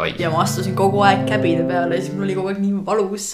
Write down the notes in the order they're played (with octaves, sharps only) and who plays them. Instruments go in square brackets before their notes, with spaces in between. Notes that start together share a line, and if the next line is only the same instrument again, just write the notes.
[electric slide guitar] A2 C#3 B4
[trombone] C3
[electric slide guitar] D3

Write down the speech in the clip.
Ja ma astusin kogu aeg käbide peale ja siis mul oli kogu aeg nii valus